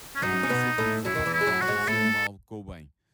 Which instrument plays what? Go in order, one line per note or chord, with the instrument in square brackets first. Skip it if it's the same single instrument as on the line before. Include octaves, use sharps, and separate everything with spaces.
[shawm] C#4
[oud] F#2 F#3 [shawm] D#4
[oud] C#4
B2 B3
A2 A3
[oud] F#2 F#3 [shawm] E4
[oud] D#3
E2 E3
[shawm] E4
[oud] G#3
F#2 F#3
[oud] F#3 [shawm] F#4
[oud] G#2 G#3
[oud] A2 A3 [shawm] A4